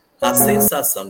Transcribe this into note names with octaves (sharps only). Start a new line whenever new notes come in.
B2 C#5
G#3 F5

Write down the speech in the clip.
a sensação